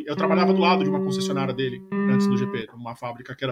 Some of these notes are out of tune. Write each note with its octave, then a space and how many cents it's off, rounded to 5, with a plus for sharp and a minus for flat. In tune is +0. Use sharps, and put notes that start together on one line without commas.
G3 -45
G3 +35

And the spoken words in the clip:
Eu trabalhava do lado de uma concessionária dele antes do GP, uma fábrica que era